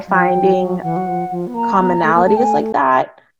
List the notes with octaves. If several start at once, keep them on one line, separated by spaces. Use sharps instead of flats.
F#3
F3 G5
F3
F#3
E3 F#5
F#3
F3
F3
B3
A#3 A#5
B3
A3
A#3
A3 A5
G5
G#5